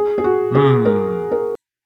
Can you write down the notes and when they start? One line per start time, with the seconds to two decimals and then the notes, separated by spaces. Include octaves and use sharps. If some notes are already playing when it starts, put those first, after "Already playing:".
Already playing: G#4
0.18 G#4
0.24 F#4
0.55 G#4
0.85 A#4
1.31 A#4